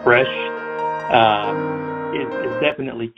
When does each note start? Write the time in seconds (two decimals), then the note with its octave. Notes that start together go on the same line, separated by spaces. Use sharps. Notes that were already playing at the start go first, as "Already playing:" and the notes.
Already playing: D#2 D#3 A#3 C5 D#5
0.13 C5
0.35 A#4
0.57 A#4
0.79 A#5
1.00 A#5
1.22 C6
1.43 G2 D#3 C4 A#4
1.88 A#4
2.32 C5
2.52 C5